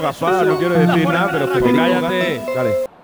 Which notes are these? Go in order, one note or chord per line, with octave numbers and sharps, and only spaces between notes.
F#4
C#6
F3
F4
F#4
B3
E5
C5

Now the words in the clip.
gafar, no quiero decir nada, pero. Federico cállate. Gatti. Dale.